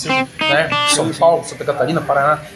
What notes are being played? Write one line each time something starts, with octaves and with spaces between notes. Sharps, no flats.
C4
D#4
D4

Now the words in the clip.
seja né, São Paulo, Santa Catarina, Paraná,